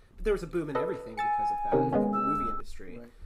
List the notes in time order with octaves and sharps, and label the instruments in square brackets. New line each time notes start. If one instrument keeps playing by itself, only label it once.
[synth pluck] A4 B4 D#5
[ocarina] G#5 [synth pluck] E6 A6 C#7
[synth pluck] C3 D#3 C#4
G#3 B3 C#4
[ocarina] E6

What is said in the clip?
But there was a boom in everything because of that in the movie industry.